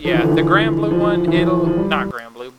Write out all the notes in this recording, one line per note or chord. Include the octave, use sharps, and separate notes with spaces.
F3
E3
D3
E3
F3
E3
F3
F3
G3